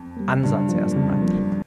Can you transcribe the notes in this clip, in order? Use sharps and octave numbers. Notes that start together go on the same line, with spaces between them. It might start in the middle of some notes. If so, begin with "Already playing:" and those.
Already playing: F2
G3 A#3
G2 C#3
F3 A#3
F2
G2 C#3
F3 A#3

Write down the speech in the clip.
Ansatz erstmal.